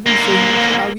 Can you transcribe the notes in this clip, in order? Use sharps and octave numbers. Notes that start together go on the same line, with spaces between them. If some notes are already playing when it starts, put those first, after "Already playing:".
D3 A#3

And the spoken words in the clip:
como seu irmão Tiago,